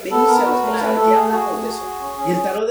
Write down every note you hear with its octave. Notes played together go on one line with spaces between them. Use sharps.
B3 A4
B3 A#4
F#4 B4
A3 A#4
A3 B4
A3 A4
A3 G#4
F#4 G#4
A3
F#4
F#4
C#4
C#4
G#4